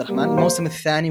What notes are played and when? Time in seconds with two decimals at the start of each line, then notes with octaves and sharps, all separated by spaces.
0.08 B2 G3 A#3
0.37 C5